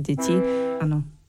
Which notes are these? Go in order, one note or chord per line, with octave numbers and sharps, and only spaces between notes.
E3 C4